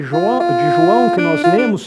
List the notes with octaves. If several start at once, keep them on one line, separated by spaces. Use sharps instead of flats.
F4
F4
D4
F4
D4